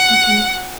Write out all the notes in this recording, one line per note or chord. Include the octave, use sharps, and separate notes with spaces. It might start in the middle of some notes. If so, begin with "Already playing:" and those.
Already playing: F#5